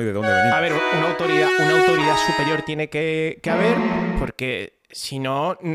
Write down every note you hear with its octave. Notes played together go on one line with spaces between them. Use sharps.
C#5 F#5
D#4 E4 F#4 B4
F#4
D#4 E4 G#4 A#5
F3 F#3 A3 A#3